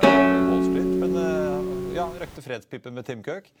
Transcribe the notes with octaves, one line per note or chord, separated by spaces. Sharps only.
F#3 A3 C#4